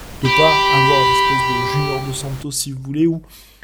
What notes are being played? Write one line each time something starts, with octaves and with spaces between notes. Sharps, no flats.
G4 B5